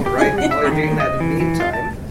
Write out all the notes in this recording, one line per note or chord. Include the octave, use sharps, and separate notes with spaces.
G4
G#5
F#5
E5
D#3
D#3
D#5
E3
E3
F4
A5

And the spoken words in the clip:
All right. While you're doing that in the meantime,